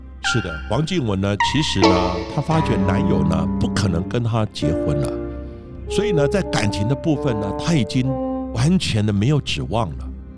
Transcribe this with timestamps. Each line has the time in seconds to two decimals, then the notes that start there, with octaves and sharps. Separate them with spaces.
0.24 G5 F6
1.40 A#5
1.82 E4 A4 C#5
2.51 G2 C#3
4.62 A#2 D4
5.88 G#4
6.43 D4
7.14 D3
8.05 C4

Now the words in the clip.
是的，黄静雯呢，其实呢，她发觉男友呢不可能跟她结婚了，所以呢，在感情的部分呢，她已经完全的没有指望了。